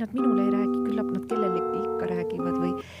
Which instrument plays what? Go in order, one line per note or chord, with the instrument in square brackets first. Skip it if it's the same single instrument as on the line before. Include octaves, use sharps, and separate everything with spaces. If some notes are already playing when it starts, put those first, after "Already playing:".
[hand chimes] B3 G4 D#6
[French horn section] A#3 A4 [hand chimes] F#4 F#5 E6
[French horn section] C4 [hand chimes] G#4 D#6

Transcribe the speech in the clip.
nad minule ei räägi, küllap nad kellelegi ikka räägivad või